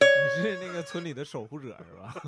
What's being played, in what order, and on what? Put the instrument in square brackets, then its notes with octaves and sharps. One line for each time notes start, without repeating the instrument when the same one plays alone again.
[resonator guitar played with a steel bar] C#5